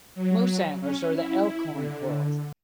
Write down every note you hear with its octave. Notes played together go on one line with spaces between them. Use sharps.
F#3
C#4
E4
D3